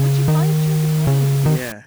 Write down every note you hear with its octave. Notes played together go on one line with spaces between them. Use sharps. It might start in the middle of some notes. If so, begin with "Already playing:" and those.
Already playing: C#3
D#3
C#3
D#3